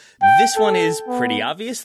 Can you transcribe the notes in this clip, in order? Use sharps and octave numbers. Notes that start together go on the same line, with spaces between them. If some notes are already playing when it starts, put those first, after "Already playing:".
G5
A4
B3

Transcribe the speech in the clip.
This one is pretty obvious.